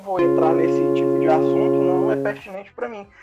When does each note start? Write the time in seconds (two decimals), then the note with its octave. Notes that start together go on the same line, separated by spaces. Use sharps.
0.19 C#3 F4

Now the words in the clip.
vou entrar nesse tipo de assunto, não é pertinente para mim.